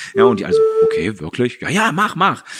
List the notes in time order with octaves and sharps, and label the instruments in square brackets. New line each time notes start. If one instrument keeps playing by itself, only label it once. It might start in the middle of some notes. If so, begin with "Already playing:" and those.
[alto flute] G4
A4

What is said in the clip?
Ja, und die also, okay, wirklich? Ja, ja, mach, mach.